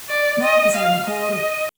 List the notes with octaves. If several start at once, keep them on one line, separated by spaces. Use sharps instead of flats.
D5
D#5
F5
D#5